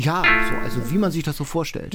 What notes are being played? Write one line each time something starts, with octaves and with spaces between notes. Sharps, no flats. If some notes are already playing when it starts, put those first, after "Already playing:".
A3 E4 F4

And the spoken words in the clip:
Ja, so, also wie man sich das so vorstellt.